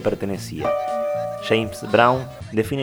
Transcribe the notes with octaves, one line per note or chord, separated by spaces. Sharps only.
D5 D#5 F#5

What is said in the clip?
pertenecía. James Brown define